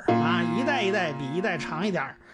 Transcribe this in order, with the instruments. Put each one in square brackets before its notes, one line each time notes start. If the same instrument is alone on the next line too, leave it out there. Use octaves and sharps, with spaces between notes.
[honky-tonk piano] A#2 F4